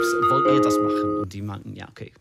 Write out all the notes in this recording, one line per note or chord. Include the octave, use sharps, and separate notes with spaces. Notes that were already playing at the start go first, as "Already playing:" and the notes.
Already playing: F4 A#4 D#6 F6
D#6
D#4 G#4 C5